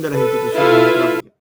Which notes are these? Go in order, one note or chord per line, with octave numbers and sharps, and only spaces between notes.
A4 B4
E4 F4 A4 B4 E5 F5